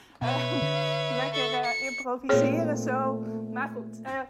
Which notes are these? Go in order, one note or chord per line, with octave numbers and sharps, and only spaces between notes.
B2 B4 C#5 E5
D3
A4 C#6
C#7
A#2 A3 C4 G#4 C#5